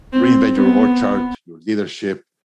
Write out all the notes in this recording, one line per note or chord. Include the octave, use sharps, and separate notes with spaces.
C4
B3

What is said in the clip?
reinvent your org chart, your leadership,